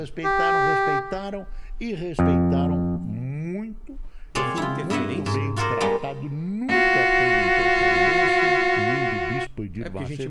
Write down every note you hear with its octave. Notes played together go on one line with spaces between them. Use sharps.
G4
F2
G#3 C4 G#4 C#5 D5 F5
E4 F4
G2 E4 D#5 E5 F#5
G#2
F4 F#4 A4 A#4 C5 D5
G3 G#3 A#3 B3 D#4
F4 F#4